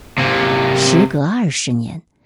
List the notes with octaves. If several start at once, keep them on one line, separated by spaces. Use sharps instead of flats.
C3 A#3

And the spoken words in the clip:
时隔二十年，